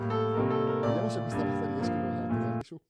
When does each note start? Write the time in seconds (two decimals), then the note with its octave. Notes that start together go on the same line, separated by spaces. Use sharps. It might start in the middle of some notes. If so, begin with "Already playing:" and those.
Already playing: A2 G3 A#3
0.10 A4
0.35 C3 D#3 G3 A#3 A#4
0.50 A4
0.67 A#4
0.83 A#2 A3 D5
1.32 G2 D3 G3 A#3
1.80 G2 F3 A#3
2.30 A#2 A3